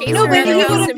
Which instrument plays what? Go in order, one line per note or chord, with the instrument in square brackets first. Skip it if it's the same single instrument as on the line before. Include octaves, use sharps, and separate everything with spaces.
[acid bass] B2 [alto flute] A4
[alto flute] C#4
[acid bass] A3 [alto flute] D#5
[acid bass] B2 [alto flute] E4